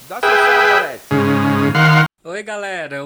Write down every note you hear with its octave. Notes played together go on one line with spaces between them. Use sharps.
G#4 B4 E5 G5
G#2 C#3
D#3 F5 F#5 C6